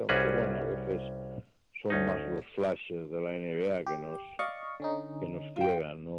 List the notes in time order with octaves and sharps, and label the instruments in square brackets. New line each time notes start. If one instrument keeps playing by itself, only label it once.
[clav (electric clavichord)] C2 G3 C#4 F#4 G#4 B4
D2 C#4 D#4
[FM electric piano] G4
[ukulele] D5 [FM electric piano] D#5 F5 C#6
[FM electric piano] D3 C#4 D#4
[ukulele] F4 G5